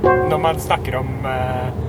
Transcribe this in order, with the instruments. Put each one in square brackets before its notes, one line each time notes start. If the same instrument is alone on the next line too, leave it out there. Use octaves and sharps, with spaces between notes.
[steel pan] F#4 C5